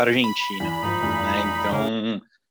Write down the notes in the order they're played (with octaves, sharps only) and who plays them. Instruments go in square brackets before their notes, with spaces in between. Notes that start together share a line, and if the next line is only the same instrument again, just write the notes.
[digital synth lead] B5
[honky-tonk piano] E2
[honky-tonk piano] G#1 F3 [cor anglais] D#4
[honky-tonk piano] F1 E2 G2
[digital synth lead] C#3 [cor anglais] A#3